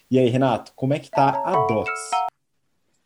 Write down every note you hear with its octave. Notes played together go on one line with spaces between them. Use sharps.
E5 A5 A#5
C#5 A5 A#5
A4 E5 F#5 B5 C#6
D7
E6 F6 C#7 E7
F5 F#5 A#5 E6 D#7 G7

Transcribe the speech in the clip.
E aí, Renato, como é que tá a DOTS?